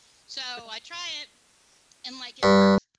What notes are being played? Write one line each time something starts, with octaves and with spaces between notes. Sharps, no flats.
G2